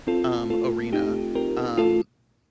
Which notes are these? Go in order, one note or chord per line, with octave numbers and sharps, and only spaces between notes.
C4 F4 A4
A3 F4 A4
A3 D#4 G4
C4 G4 A#4
A3 F4 A4